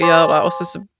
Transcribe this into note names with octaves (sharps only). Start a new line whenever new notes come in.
C5 G#5 C6 D6 A6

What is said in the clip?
att göra och så, så,